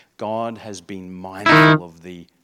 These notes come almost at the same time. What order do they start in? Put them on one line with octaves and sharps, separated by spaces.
E4 D#4 D#3